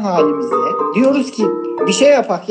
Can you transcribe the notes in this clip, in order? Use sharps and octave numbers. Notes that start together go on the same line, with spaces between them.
D4 G4 A#4 C6 D6
G4 G#4 B4 A#5 D#6
D4 A4 A#5 C6
D#4 F4 A#4
C#4 A4 D#5 A#5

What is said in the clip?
halimizle diyoruz ki bir şey yapak